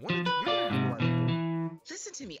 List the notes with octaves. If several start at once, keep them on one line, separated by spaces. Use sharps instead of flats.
F3
B4
F4 D5
G#2 C3
B2 E3
E3